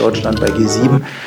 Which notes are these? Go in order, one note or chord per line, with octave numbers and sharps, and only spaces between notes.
G#2 B2 D#3 E4
D2 A#2
D2 D#3 C6 F#6
G#2 D4 A4
F#4 G4 A4 D#5 F#5
E3 A#3 F#4 G#4 B4 C5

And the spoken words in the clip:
Deutschland bei G7.